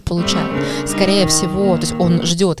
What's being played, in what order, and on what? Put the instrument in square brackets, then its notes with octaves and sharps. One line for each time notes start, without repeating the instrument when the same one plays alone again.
[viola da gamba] G3 A3 C4
C#3 D4 A#4
G3 D#4
D#3
A#2 D#3 A#3
F#2